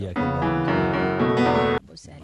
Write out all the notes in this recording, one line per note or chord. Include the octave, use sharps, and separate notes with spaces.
C#3 B3
E3
F#2
F#2
B2 A3
B3
E2
A3